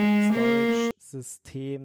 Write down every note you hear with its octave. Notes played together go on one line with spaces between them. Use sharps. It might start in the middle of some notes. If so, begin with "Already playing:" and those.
Already playing: G#3
A#3